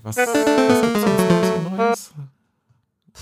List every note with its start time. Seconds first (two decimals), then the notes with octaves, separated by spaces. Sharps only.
0.18 B3
0.26 A#3
0.34 A3 D4
0.46 D4
0.58 C4
0.70 B3
0.83 A#3
0.95 G#3
1.02 A#3
1.06 G3 A3
1.19 F#3
1.30 F3
1.42 F#3
1.79 A#3